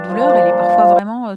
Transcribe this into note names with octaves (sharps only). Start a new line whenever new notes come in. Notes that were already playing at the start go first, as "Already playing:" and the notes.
Already playing: G2 D4
F3
A#2 D4
A#2
F3